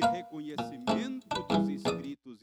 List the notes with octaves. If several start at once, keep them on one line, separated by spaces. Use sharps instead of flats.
A#3 B4 F5
A#2
G#2 A3 C4
D4 B4
E2 G2 E3
A#1 E2 D5 D#6